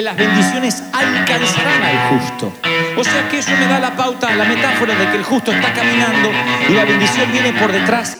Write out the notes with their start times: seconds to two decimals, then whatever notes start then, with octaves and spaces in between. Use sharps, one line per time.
0.19 F#2
1.01 G#2
1.15 F#2
1.28 E3
1.42 F#3
1.56 E3
1.70 C#3
1.83 B2
2.65 E3
3.06 G#2
3.48 F#2
4.29 G#2
4.43 G#2
4.57 A#2
4.70 G#2
4.90 G#2
5.52 F#2
5.63 A#2
5.83 A#2
5.93 B2
6.14 C#3
6.34 B2
6.48 B2
6.62 C#3
6.75 C#3
6.88 C#3
7.02 B2
7.16 A#2
7.36 A#2
7.57 G#2
7.78 F#2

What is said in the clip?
las bendiciones alcanzarán al justo. O sea que eso me da la pauta, la metáfora de que el justo está caminando y la bendición viene por detrás